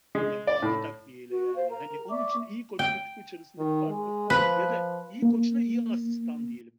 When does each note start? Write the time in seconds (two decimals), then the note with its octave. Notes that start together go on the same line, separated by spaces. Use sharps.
0.15 G#3
0.47 D5
0.62 A2
1.30 F#4
1.55 C5 F5
1.70 A#4 A#5
2.11 D5 E5 C#6 D6
2.79 G5
3.58 D#3
3.89 G#3
4.30 F3 B4
5.22 A#3